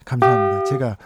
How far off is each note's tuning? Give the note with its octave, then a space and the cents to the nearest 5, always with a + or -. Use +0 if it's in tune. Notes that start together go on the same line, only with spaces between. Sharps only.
G4 -20 F5 -30 D6 +45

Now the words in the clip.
감사합니다. 제가